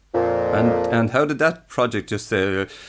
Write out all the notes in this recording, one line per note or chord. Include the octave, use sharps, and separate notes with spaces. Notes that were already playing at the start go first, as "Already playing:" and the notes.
F2 A#2